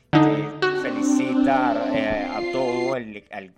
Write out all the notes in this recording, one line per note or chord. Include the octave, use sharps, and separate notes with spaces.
D3 D#4
C4 D4 F#4
F4 C7